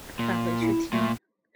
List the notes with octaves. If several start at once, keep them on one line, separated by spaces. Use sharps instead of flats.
A#2
E4
A#2 A3